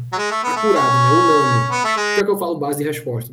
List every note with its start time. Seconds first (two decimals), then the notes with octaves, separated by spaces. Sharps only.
0.13 F#3
0.18 G#3
0.31 A3
0.44 B3
0.56 A3
0.76 C#4
1.71 B3
1.84 A3
1.97 G#3